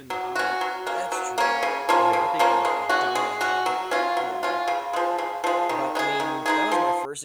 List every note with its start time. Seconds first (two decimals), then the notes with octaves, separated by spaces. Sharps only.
0.10 F#3
0.36 C#4 F#4
0.61 F#3
0.87 A#3 C#4
1.12 F#3
1.38 A#3 C#4
1.63 C#3
1.89 F3 A#3 C#4
2.13 C#3
2.39 F3 A#3 C#4
2.65 G#3
2.89 C#4 F#4
3.15 G#3
3.41 C#4 F#4
3.66 F#3
3.91 C#4 F4
4.17 F#3
4.43 C#4 F4
4.68 C#3
4.93 F3 G#3
5.18 C#3
5.44 F3 G#3
5.69 D#3
5.95 G#3 D#4
5.99 G#4
6.20 D#3
6.46 G#3 D#4 G#4
6.72 F3